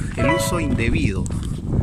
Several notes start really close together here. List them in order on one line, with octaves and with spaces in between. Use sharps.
E5 C#5 B5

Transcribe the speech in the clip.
el uso indebido.